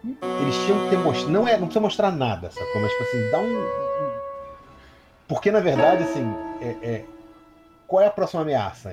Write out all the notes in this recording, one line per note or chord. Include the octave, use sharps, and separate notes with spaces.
B2 F#3
D#2
B4
C#5
D#4 E4 C#5 A5